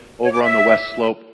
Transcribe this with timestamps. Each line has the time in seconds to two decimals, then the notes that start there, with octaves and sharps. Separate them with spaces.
0.22 C#5
0.32 D6
0.43 E5